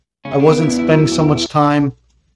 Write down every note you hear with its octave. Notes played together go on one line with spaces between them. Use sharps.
C#3 C#4
D4
B3
E4
E2 D4
E4
F#3
E2